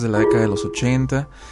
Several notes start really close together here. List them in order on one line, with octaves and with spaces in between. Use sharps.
E4 G#4 F4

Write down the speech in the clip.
de la década de los 80.